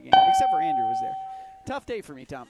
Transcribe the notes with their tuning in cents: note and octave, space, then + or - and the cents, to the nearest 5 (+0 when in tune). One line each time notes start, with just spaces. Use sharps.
G5 -35